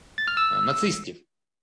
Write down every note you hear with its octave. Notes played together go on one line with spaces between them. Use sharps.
A6
F6
E6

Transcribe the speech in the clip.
нацистів.